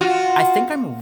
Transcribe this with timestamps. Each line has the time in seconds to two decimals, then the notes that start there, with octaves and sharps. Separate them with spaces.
0.01 F4 F#4